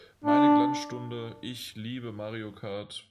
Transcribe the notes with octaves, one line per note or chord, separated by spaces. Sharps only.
D4